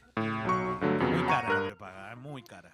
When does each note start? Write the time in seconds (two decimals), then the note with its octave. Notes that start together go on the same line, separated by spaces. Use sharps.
0.17 A2
0.45 B1 F#3 C#6
0.81 G2 D3 F#3 A3
1.00 F2 C#3 F#3 B3
1.28 F#5 A#5 C#6 G#6 D#7
1.48 G2 A#4 F#6